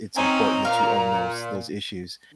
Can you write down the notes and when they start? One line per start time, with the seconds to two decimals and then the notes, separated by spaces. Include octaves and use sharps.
0.16 C4 C#4 D#4 G#5 A#5
0.65 A#2 F5